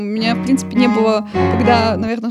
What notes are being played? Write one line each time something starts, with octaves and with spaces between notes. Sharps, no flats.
F#2 D#3 F#3
G#3 G#4
F#2 C#3 F3 F#3 F#4
G#3 G#4